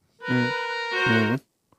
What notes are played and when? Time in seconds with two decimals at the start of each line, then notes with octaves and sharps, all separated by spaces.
0.22 A#4 B4
0.91 F#4 C5